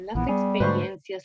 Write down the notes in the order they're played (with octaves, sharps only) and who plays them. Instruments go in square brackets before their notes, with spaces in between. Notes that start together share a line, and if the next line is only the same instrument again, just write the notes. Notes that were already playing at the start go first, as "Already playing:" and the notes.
[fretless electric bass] A#1 E3 [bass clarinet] B3
[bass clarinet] G3 [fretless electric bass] B3 [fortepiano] G#4
[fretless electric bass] G#2 D3 A3 [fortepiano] B4 C5 C#6